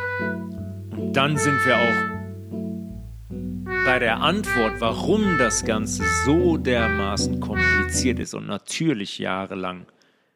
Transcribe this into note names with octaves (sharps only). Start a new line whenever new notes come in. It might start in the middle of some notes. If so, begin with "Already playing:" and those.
Already playing: G2 B4
F#3 A3 E4
G2
F#3 A3 E4
G2 A4
F#3 A3 E4
G2
F#3 A3 E4
A1
G2 F#3 B3
A1 F#4
G2 F#3 B3
A1 G4
G2 F#3 B3
A1 A4
G2 F#3 B3
E2 A4
C3 F#3 B3 D4
E2 G4
C3 F#3 B3 D4
E2 F#4
C3 F#3 B3 D4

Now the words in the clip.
Und dann sind wir auch bei der Antwort, warum das Ganze so dermaßen kompliziert ist und natürlich jahrelang